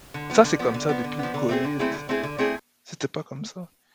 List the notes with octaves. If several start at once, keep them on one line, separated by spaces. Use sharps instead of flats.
D3
F3 B3
D3
F3 B3
D3
F3 B3
D3
F3 B3
D3
A3 C4 E4 G#4
D3
A3 C4 E4 G#4
D3
A3 C4 E4 G#4
D3
A3 C4 E4 G#4